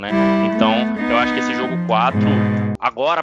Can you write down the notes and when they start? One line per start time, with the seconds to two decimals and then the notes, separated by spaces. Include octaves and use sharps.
0.10 G3 E4
0.52 A3 B3
0.98 B3 D#4
1.67 F3
2.10 G#2 B2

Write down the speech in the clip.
né? Então, eu acho que esse jogo 4 agora